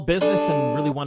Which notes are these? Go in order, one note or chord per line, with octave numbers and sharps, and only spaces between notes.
G3 D4 G#4 A4